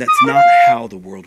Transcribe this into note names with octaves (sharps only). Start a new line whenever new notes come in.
D#6
D6
A#4
F5